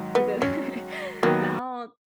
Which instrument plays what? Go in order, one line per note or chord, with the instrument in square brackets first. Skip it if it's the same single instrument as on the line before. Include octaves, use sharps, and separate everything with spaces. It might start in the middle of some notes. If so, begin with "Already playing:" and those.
Already playing: [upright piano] G#2 D#3 F#3
[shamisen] B3
C#4
[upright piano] D#2 D#3 F#3 B3 [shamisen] A#3